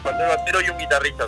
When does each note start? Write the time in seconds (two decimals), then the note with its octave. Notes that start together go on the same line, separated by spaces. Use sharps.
0.05 F5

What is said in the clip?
faltó el batero y un guitarrista,